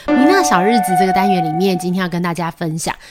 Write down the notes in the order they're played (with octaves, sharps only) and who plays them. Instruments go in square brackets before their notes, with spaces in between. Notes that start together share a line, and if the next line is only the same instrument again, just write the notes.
[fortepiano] D4 [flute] F#5